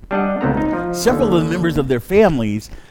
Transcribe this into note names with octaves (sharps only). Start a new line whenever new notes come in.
G3 D4 D#5 F#5
C#2 B3 C4 A4 A#5
D#4
F3
D#2 D3